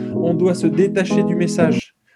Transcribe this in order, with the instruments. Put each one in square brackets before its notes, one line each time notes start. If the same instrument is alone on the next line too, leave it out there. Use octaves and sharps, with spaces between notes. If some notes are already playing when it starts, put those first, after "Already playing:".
Already playing: [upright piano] B2 G#3 D#4 F#4
B2 G#3 D#4 F#4
E3 G#3 B3
E3 G#3 B3
B2 F#3 A#3